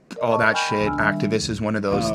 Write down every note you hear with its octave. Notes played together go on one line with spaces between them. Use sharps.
A#4 D5 D#5
D#5 A5 C#6
G5 G#5 B5 C#6 F6 G6
B5
D4 G#5 E6 F6
D#3 G3 E5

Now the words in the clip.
all that shit. Actavis is one of those Oh.